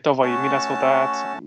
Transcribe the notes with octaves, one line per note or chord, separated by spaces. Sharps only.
A3 C#4 F#4 A5